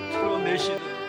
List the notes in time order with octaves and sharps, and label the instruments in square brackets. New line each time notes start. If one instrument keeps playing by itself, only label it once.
[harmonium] E4
[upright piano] A4
G4
[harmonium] D3
[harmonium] G3 [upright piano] G4